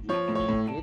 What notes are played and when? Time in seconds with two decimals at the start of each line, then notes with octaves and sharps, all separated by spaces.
0.09 F3 C#5
0.29 A2
0.35 C#5
0.49 A2